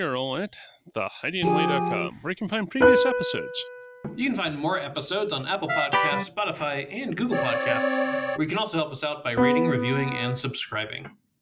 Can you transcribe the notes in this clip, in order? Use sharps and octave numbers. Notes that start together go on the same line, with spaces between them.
F3 G4 G#4 G#5
B4 F#6
E5 F5
G4 B4 D5 B5
G3
C4 C#5 D5
B3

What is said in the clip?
are all at thehydianway.com, where you can find previous episodes. You can find more episodes on Apple Podcasts, Spotify, and Google Podcasts, where you can also help us out by rating, reviewing, and subscribing.